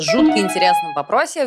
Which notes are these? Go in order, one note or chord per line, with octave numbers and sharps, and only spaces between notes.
E5
D#4
F#5
E5
G#5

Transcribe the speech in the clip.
жутко интересном вопросе